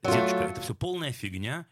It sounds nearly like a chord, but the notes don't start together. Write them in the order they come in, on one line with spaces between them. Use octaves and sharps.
F#3 F4 A3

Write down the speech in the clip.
Деточка, это все полная фигня.